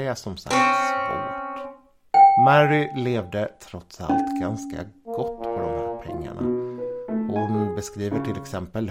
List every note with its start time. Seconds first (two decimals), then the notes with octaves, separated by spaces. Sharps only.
0.51 C4 C#4
2.14 G5
4.09 C#4
5.06 A#3
5.39 A#2
6.08 F4
6.40 B2
6.78 B4
7.08 A3
7.36 G#5
7.54 G#4
8.11 C#3